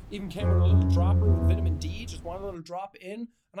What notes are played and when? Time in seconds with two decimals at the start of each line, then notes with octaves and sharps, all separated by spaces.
0.41 F2
0.69 F#2
0.97 F2
1.26 E2